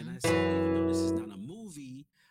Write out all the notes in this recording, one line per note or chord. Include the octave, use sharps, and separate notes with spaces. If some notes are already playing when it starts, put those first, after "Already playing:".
F#2 E3